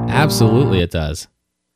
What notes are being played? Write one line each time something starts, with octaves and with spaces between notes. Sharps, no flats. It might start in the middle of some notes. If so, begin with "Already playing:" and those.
Already playing: A#1 A#3
G3
A#2